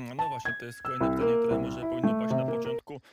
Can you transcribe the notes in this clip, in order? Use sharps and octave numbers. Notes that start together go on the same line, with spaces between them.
A5
G#6
E6
C2
A#3
C2
E4
A3
C3
A#3
A#4